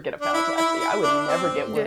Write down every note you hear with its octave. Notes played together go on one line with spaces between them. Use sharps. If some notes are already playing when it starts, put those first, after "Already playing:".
D4
E4
E4
E4
D4
C4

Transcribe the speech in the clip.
get a phalloplasty. I would never get one.